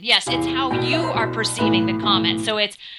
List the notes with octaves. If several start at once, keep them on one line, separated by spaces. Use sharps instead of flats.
E2 C3 E3 F5
C2 B2 G5
E5
C5
C2 B2
B1 A2 E3 B4
B1 A2 E3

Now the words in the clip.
Yes, it's how you are perceiving the comment. So it's